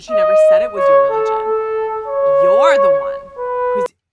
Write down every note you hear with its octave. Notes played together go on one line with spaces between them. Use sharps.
D#5
C#5
A4
A4
C#5
B4